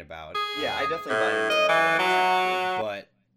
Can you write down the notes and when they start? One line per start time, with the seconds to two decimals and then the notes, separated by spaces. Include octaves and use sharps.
0.35 G#4
1.10 A2
1.50 D#5
1.69 E3
1.99 F#3